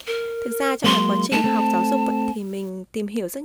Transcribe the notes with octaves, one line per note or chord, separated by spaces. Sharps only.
A#4
F#3 G#3 A#3 C6
G#3 C#4 D#4 A5
A3 C4 A4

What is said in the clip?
Thực ra trong cái quá trình học giáo dục ấy, thì mình tìm hiểu rất